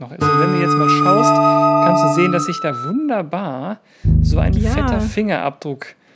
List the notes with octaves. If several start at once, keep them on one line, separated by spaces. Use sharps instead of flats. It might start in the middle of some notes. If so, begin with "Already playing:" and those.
D3 D#6
E5 A5
E6
G#1 D#2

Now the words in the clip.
noch ist. Und wenn du jetzt mal schaust, kannst du sehen, dass sich da wunderbar so ein Ja. fetter Fingerabdruck